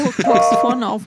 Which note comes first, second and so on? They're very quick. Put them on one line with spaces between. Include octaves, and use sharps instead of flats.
F5 D#5 A#4 C#6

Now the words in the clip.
hock- hockst vorne auf